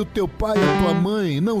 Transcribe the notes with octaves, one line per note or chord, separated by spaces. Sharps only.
F#3
D3
G4
G3